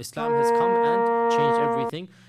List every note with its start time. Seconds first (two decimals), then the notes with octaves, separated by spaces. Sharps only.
0.19 A#3